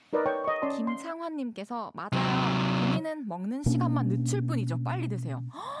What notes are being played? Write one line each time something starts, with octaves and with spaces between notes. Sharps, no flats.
D#4 A#4 B4 D5 D#5
C#5 G5 C#6
D#5 C#6
C#4 D5 A5 C6
C6
C3 F#3
B2 A#3 C#4 D4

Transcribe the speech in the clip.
김창환님께서, 맞아요. 고민은 먹는 시간만 늦출 뿐이죠. 빨리 드세요.